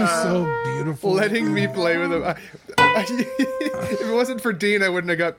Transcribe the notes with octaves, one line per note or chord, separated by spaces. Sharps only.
A#3
A#4
D#4
C3
A3
C#4
C2
B4 C5